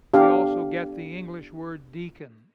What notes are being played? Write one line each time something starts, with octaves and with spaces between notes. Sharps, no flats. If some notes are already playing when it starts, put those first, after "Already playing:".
B3 D4 G4 D5 F5